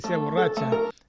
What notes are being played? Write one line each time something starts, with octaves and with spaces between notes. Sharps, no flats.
A3
A4
A3
A#4